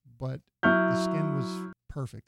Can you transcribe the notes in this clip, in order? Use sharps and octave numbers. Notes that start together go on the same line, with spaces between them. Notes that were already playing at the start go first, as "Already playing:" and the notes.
F#3 E4 C#6 F6 G6